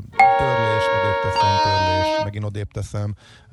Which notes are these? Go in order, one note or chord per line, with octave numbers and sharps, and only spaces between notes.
A#4 C#5 G5
D#5 A#5